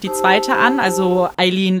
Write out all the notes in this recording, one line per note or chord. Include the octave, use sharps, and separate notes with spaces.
D#4 G4 C5 A5 E6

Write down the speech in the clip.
die zweite an, also Eileen